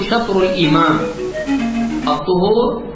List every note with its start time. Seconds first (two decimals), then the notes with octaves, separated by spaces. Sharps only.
0.39 C#5
0.62 D4
0.84 D#4
0.99 B4
1.16 F#4
1.33 D#5
1.46 C#4
1.59 A#3
1.73 A#3
1.90 D#4
2.02 C4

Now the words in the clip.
شطر المان ابتحور